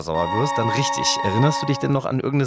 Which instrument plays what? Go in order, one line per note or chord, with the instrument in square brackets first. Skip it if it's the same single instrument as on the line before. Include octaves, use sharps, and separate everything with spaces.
[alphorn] C#4 [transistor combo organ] A#5